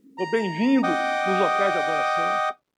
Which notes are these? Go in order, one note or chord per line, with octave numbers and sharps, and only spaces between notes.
A#5
D#5 F#5 G5 D6 D#6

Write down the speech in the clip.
ou bem-vindo nos locais de adoração.